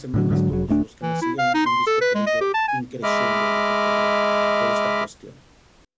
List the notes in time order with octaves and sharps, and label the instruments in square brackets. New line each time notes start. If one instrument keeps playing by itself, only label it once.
[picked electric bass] A2 D3 F#3
G#2 D3 F3 F#3
F1 F#3
D1 D2 A3 D4
[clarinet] E3
E4
F5
D#4
C6
A4
B4
G#3
D#5
G4
A5
G#5
[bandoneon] G#3 D#5 E5 B5 D6 F6